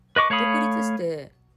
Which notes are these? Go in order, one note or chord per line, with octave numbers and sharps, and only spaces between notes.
B4 D#5 C#6 D6
A3 C#5 F5 B5 D#6